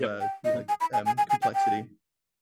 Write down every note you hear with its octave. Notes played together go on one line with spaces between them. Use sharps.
G5
D#5
G#5
B5
G#5
G#5
G#5
G#5
G5
G5